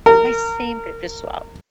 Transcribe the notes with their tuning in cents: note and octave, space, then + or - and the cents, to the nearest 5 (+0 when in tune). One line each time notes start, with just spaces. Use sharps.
A#4 -25